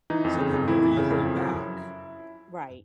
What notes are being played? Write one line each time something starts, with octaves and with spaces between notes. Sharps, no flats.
E3 D#4
F2
C#3
F2
E3 E4
F2
C#3
F2
F3
F#2